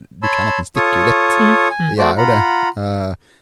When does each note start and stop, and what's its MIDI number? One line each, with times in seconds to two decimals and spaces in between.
0.23 0.59 73
0.23 0.59 81
0.23 0.59 83
0.23 0.59 84
0.23 0.59 88
0.76 1.68 65
0.76 1.68 69
0.76 1.68 73
0.76 1.68 85
0.76 1.68 87
1.71 1.93 80
1.98 2.11 57
1.98 2.11 66
1.98 2.11 72
1.98 2.11 74
2.17 2.69 65
2.17 2.69 78
2.17 2.69 82
2.17 2.69 83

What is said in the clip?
Du kjenner at den stikker jo litt. mm, mm. Det gjør jo det. Uh,